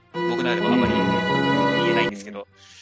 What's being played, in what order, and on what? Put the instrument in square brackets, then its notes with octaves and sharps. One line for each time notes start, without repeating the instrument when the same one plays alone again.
[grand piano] F3 [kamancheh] B4
[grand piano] F3
G#3
F#2
F#2
C#3
D4
F3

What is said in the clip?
僕の中でもあまり言えないんですけど。